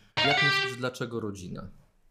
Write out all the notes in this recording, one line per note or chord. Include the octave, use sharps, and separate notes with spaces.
D#4
F5
F#5
G4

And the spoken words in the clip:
Jak myślisz, dlaczego rodzina?